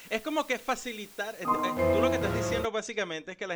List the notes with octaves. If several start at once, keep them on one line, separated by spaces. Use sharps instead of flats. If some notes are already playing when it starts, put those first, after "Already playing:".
D#3 B3 C6 D#6
F2 E3 F3 C5 C7
D2 A2 F3 F#3 G#3 F6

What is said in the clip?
Es como que facilitar, este, eh, tú lo que estás diciendo básicamente es que la